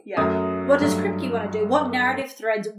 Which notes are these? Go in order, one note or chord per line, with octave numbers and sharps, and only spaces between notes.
F#2 F#3 A3 D#6
G2 F#3 A3